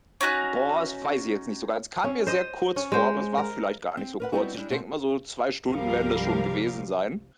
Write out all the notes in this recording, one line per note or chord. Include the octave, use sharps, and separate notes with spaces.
C#4 D#4 F#4 F#6
C#4
C5 D#5
C#4
G#3 C5
A#4
C4
A#4 B4 F#5
G3 B3 C4 D#4 E4 F#4
G3 G#3 D4 E4
B2 C4 C5
C2 G2 F3 G3 A#4 F5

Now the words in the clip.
Boah, das weiß ich jetzt nicht sogar. Es kam mir sehr kurz vor, aber es war vielleicht gar nicht so kurz. Ich denke mal, so zwei Stunden werden das schon gewesen sein.